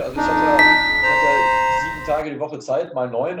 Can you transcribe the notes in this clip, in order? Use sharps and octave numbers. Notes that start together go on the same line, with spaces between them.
F2 D4 D#4
B6
C5 A#5